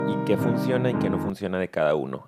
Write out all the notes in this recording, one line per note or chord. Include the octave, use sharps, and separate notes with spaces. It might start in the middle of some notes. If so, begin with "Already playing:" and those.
Already playing: C3 D#3 G3 A#4
C3 D#3 G3
F2 D#3 G#3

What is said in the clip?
y qué funciona y qué no funciona de cada uno.